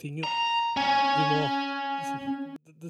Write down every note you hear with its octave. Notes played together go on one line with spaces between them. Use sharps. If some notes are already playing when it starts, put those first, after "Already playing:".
A#5
C#4